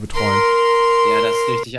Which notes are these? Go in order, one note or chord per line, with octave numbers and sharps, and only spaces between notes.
A#4 C6